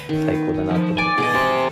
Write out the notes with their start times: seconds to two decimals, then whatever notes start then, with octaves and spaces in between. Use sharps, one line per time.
0.09 D#3
0.71 F3
0.98 D5 G#5 D6
1.18 B2 G#4 D5 D#5
1.34 G4 C5